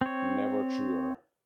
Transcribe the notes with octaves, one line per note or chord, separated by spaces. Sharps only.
C4 C#5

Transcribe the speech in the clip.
never truer